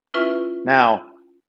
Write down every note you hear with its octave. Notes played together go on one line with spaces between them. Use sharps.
C#4 E4 F4 B4 E5 C#6